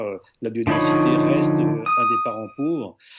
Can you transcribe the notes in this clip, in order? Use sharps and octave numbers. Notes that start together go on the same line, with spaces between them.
D3 F3 D#4 C#5 B5
D#6